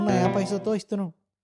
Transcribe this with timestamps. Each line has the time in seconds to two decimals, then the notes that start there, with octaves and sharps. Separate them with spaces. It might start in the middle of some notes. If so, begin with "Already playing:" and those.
Already playing: F4
0.09 B2
0.25 G3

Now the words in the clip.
నయా పైసతో ఇస్తును.